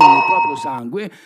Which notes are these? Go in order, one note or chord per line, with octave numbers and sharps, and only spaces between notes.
A#5